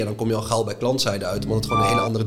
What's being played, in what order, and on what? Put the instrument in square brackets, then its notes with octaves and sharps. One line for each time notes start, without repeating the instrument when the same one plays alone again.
[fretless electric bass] A1 G#2 C#3
[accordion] G2 D6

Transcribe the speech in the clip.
Ja, dan kom je al gauw bij klantzijde uit, omdat het gewoon een hele andere